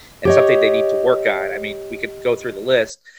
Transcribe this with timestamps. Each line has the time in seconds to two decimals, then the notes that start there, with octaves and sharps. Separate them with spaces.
0.25 G4 C#5 D#5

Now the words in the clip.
and something they need to work on. I mean, we could go through the list